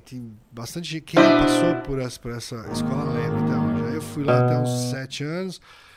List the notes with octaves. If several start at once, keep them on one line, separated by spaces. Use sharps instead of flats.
B2 D4 E4 C5 D#5
G#1 D#3 A#3
B2